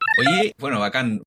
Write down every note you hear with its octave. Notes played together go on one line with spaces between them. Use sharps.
E6
A5
A#6
A6
F5